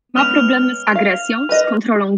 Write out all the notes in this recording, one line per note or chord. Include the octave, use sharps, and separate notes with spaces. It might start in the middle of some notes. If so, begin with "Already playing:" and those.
G#3 B3 C#4 F6 F7
F5
B4 D#5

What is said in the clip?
ma problemy z agresją, z kontrolą